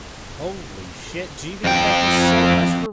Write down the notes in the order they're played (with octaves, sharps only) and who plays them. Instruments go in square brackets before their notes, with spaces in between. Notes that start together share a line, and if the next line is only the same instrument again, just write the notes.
[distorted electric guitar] F2 G5